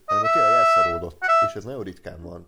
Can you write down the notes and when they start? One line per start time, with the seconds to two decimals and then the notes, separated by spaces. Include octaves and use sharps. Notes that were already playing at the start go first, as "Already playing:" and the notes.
0.09 D#5
0.24 E5
1.23 F#5
1.29 E5